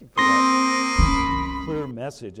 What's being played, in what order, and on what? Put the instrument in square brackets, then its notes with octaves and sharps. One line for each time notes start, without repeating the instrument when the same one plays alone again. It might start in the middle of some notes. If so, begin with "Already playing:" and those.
[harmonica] A#3 D#6 [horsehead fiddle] C4 [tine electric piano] C6 A#6
[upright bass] G#3 C#4 [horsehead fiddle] B5